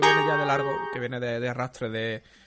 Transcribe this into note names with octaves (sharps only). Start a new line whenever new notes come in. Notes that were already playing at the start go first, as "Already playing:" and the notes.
G4 G#4 G5 A#5 C#6 G6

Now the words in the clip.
viene ya de largo, que viene de, de arrastre de,